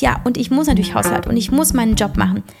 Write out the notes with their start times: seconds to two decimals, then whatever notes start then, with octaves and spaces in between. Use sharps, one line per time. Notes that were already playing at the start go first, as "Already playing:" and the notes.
0.06 D3
0.16 F3
0.70 F#3
0.82 F3
0.99 D3
1.04 F3
1.26 F#3
1.48 F#3
1.70 F3
1.92 D3
2.14 F#3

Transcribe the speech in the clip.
Ja, und ich muss natürlich Haushalt und ich muss meinen Job machen.